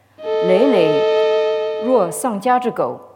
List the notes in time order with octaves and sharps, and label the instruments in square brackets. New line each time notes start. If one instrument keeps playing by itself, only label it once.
[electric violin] A4 D#5